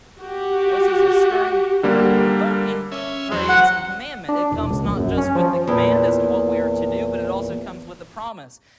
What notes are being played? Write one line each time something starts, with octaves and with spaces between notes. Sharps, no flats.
F#4 G4
D3 G3 A#3
C#4 E5
E2 F#3 C5
F#5
D4
E1
C#2
A#1
F#2
C#4
F3
E2 A#2